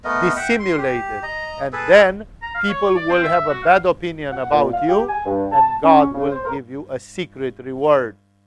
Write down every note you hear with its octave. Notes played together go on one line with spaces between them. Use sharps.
A3 B3 A#4 D#5
E5 F#5 G5
C6
G4
D#5 A#5
G#4 A4 B4
A#5
F5
C#5
D5
C4
E5
F#4
F5
F#5
A#2
F5
G4
G#5
G2
A5
C#4
C#3
C5
A#4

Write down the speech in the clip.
Dissimulate it. And then people will have a bad opinion about you, and God will give you a secret reward.